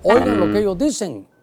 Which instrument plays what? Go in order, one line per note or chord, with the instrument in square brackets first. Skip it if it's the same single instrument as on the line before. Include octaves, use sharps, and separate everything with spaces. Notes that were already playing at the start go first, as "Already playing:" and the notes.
[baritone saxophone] A#3
A2
F2
G#2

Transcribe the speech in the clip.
Oigan lo que ellos dicen,